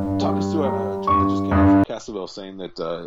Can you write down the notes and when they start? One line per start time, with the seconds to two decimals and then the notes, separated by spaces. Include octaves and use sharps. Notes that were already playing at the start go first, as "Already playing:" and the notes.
Already playing: G2
0.21 G3
0.65 G3 A#5
1.07 G2 C#6
1.51 G2 D#6